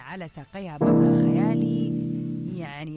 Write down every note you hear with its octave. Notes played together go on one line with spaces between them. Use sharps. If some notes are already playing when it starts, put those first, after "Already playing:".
C3 E3 G#3 A#3 D4 E4